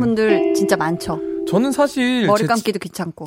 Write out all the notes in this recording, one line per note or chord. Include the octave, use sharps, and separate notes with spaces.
E4 F4 G4